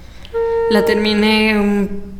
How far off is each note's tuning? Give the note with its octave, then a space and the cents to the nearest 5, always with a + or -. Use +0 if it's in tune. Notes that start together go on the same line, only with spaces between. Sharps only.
A#4 -25